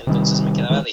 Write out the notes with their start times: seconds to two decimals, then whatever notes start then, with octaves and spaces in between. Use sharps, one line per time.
0.07 C3 D#3 G3
0.70 D#3 E3 G#3